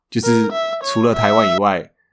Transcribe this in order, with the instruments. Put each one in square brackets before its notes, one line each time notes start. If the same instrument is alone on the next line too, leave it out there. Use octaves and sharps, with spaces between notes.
[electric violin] A#4
E5
C#5
E5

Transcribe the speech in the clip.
就是除了台湾以外，